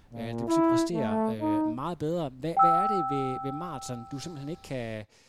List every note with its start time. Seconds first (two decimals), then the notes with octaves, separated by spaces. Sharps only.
0.12 A#2
0.47 E4
0.93 A3
1.39 D#4
2.57 G5 E6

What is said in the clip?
Øh, det vil sige præstere øh, meget bedre. Hvad, hvad er det ved, ved maraton, du simpelthen ikke kan,